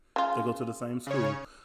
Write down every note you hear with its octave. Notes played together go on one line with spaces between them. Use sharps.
C#3 F4
C#3 C#5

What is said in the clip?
They go to the same school.